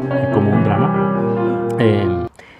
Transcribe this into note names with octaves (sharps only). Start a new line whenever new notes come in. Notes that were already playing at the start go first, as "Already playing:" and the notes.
Already playing: C3 C#4
C#4
C3
E3
G3
G3
A#2
F4
A#2
F4
F4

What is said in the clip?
eh, como un drama em,